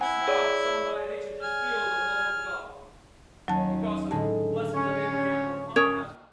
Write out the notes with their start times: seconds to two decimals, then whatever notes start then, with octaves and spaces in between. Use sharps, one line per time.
0.01 E4 F#5 G#5
0.28 G#4 C#5 D5
1.43 G#5 F6
3.48 D#2 F#3 C#4 A5
4.11 A2 D3 G#3 A5
4.74 C#4 C#5
5.76 C#4 A#4 C#5 D#6 G#6